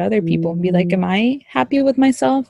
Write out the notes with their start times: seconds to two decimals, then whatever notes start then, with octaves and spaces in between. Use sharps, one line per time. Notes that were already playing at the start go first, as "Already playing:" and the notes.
0.20 E3
0.63 F3